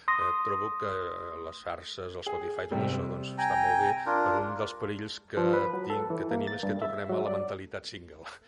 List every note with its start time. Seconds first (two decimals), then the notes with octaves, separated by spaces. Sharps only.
0.08 C6 D#6 A#6
2.26 G#4
2.71 C3 G3
3.38 G5 G#5 A#5
4.06 D4 F4 A#4
5.37 F3
5.54 B4
5.73 F#3
5.90 A4
6.10 E3
6.31 A#3
6.47 A6
6.63 G2
6.82 E5
7.10 F#3
7.27 D5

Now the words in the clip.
Eh, trobo que eh, les xarxes, el Spotify, tot això, doncs, està molt bé, per un dels perills que, tinc, que tenim és que tornem a la mentalitat single,